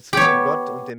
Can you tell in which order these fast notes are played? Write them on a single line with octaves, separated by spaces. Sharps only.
G4 C#5 B3